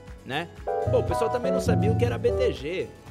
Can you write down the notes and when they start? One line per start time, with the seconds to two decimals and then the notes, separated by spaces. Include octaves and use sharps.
0.67 G#4 A4 B4 D5 F5 G5
0.86 F2 A#2 D#5
1.11 D#5 F#5 B5
1.44 F#3 F#4 A4 C#5 E5
1.66 F2 A2 F3 F#5
2.27 D#2 G4 D5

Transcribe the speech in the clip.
Né? Pô, o pessoal também não sabia o que era BTG.